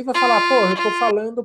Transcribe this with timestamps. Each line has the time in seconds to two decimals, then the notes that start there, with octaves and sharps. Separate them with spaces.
0.14 F4
0.78 F4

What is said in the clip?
e vai falar: pô, eu tô falando